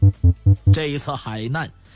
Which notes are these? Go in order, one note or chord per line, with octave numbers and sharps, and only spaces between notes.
G2
F2
G2
G2